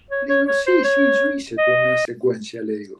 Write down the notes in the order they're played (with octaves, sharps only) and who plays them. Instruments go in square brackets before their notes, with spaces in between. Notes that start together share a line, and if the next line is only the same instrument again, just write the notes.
[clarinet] C#5
C#5
C#5
C5
C#5
D#5